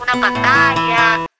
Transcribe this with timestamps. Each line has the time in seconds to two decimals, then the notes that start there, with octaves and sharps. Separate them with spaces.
0.13 B3
0.35 A2
0.55 E3
0.76 E3
0.98 E3